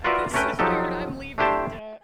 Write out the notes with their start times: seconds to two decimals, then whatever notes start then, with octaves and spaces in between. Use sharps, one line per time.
0.04 F4 F#4 A#4 B4 D5 E5
0.34 A3 C#4 A#4 B4 G5
0.59 F3 F#3 D#4 G4 A4
1.38 A3 D4 E4 G4 C5 A5